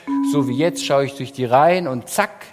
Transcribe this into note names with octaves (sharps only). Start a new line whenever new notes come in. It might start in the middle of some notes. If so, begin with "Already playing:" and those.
C#4 B5